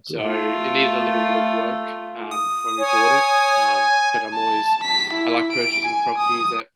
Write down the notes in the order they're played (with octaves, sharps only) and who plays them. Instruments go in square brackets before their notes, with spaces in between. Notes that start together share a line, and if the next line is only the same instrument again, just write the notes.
[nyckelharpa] A3 F4
[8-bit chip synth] D#6
[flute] C#5 [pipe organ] G#5
[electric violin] A5
B6
E4
D7
G#5
D#6